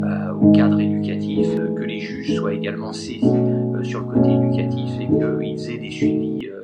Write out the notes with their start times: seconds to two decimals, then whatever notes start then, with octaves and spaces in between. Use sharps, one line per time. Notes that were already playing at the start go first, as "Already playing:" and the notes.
Already playing: G#2 D#3 G#3
0.41 G#2 D#3 G#3 D#4
1.35 E3 A3 E4 G#4 B4
2.28 E3 A3 E4 G#4 B4
3.22 B2 A3 C#4 F#4
4.15 B2 A3 C#4 F#4
5.09 D#3 A3 D#4 F#4 A4
6.01 D#3 A3 D#4 F#4 A4